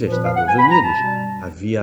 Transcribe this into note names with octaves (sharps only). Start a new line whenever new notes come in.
A#2 F3
B4
F5
F#5
G#5
B5
A#5
A5
B2 G3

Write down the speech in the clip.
Estados Unidos, havia